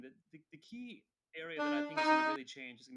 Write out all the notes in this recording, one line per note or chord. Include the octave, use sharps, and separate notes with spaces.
D4
D#4